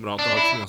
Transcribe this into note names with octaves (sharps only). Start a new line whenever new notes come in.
D4
E4